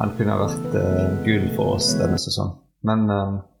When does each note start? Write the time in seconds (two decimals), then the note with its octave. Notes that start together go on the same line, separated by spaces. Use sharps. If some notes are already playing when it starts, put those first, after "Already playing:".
Already playing: B2 A3 B4
0.39 C#3 E3 B3 A4
0.65 B4
0.73 A4
0.81 B4
0.89 C#3 E3 G#3 B3
1.39 B2 A3
1.81 B4
1.88 E3 G#3 B3 C#5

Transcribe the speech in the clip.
Han kunne ha vært uh, gull for oss denne sesongen, men eh,